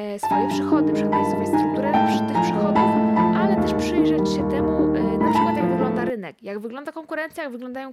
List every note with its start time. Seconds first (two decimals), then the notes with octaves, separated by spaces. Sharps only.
0.23 A5
0.31 G2 G#5 A#5
0.51 G2
0.72 D#3
0.92 G#3
1.12 G2 A5 B5
1.33 G2
1.53 D#3 G#5 A#5
1.73 G#3
1.85 A#5
1.94 A2 G5 A5
2.14 A2
2.35 F3 G#5 A#5
2.56 G#3
2.75 A2 A5 B5
2.96 A2
3.16 F3 A5 B5
3.37 G#3
3.57 D#2
3.77 D#2
3.97 D#3
4.18 G3
4.39 D#2
4.59 D#2
4.79 D#3
5.00 G3
5.20 A2 B5
5.27 A#5
5.35 A5 B5
5.41 A2
5.60 F3
5.81 A3